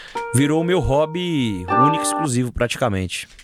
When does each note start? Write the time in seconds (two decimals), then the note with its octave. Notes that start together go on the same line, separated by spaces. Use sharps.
0.15 A#4
1.68 D4 G4 A5